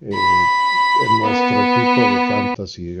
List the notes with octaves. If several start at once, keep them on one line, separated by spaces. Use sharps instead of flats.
B5
B3